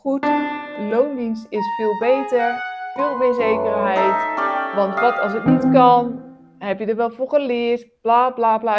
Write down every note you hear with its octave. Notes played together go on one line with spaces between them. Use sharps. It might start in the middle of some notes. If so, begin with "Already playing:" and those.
D4
A#5
G#4
F#5
B4 C6
F#2 A3
D#4 A4 E5
C#4 G4 D5 G5
G4 D#5 F5 D#6
E3 C4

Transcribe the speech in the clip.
goed. Loondienst is veel beter, veel meer zekerheid. Want wat als het niet kan, heb je er wel voor geleerd, bla bla bla.